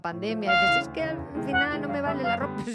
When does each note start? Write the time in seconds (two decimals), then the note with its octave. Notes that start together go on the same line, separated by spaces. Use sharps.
0.12 A2
0.28 F3 A3
0.46 D2 F5
0.65 C#3 E3
0.81 D2
0.99 C#3 E3
1.18 E2
1.35 C3 D#3 G#3
1.52 E2 F#5
1.70 C3 D#3 G#3
1.88 F#2 F5
2.05 D3 G3 B3 E5
2.23 F#2 F5
2.41 D3 G3 B3